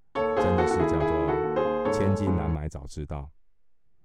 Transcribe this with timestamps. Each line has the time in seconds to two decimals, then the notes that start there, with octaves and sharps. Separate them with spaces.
0.15 D#2 A4 C#5
0.37 D#2 G#4 C5
0.58 D#2 F#4 A4
0.71 F#4
0.79 D#3 E4 G#4
1.00 D#3 E4 G#4
1.22 D#3
1.28 F#4 A4
1.43 D#2
1.56 G#4 C5
1.64 D#2
1.85 G#2 A4 C#5
2.07 G#3
2.27 G#2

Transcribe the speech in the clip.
真的是叫做千金难买早知道。